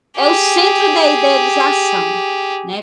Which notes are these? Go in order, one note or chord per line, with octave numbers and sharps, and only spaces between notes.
G4 G#4